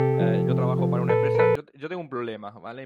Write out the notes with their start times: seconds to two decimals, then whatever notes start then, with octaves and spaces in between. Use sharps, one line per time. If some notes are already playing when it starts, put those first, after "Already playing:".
Already playing: C3 G4 A4
0.20 F3
0.49 C3
0.79 F3
1.09 A#2 A4 B4
1.35 A#4
1.39 F3 A4 B4